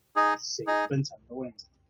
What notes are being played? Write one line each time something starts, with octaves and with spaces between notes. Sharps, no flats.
D#4 G#4 D#5
D#4 G#4 D#5